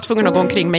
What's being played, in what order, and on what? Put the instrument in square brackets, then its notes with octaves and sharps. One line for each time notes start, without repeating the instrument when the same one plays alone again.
[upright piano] B3 [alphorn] C#4
[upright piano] B3